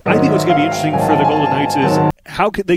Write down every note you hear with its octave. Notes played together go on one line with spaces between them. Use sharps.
G#2 D#3 F#3 D#5
E5
F5
G5
G#2 D#3 F#3 G#5
A5
G#5
A5
G#5
A5
G#5
A5
G#5
G#2 D#3 F#3 A5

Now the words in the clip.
I think what's going to be interesting for the Golden Knights is how could they